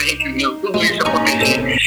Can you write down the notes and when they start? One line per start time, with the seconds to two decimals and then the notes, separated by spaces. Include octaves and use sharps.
0.20 D#4
0.74 F3 G#3
1.05 A#3 C#4 D#4 G#5 A#5 C#6
1.41 C3 B3 A4 C5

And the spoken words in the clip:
a gente viu tudo isso acontecer